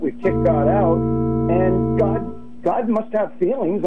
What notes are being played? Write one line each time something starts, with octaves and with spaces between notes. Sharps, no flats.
D2 C3 A#3 E4 A4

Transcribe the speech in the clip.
We kicked God out, and God, God must have feelings.